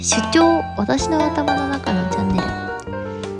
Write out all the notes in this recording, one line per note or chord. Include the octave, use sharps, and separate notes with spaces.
A3
G5
E4
G5
F#3
F#4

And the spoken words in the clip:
出張私の頭の中のチャンネル。